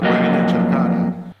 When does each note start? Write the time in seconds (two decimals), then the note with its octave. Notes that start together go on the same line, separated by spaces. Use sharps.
0.02 F2 F#3 A#3 D#5